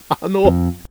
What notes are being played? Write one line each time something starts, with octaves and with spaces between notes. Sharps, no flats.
F2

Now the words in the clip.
あの、